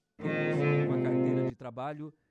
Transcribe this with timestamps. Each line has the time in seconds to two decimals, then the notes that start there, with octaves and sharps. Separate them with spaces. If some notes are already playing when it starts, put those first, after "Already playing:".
0.22 A#2 D#3 G#3 C4 F4
0.58 D3
0.94 C3